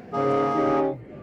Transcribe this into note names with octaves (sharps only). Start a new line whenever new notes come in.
G#2 C#3 A#3 G#4
C#4 D#4 G4